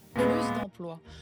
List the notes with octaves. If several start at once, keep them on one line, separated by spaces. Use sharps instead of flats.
A#2 G#3 B3